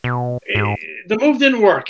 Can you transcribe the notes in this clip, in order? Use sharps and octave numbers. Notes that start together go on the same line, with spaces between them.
B2
G#2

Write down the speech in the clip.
it, the move didn't work.